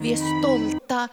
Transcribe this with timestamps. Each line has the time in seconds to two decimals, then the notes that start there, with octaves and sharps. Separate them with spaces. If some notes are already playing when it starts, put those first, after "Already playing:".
Already playing: F2 D#3
0.22 B5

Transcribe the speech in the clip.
vi är stolta